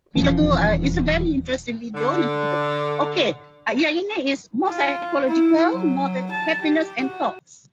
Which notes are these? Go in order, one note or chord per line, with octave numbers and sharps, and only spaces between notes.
D#1 E2 F3 C#4
D3
F4
E4
F#3
A5
G4
F#4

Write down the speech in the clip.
video tu uh, it's a very interesting video nanti kita. Okey, uh, yang ini is more psychological, more happiness and thoughts.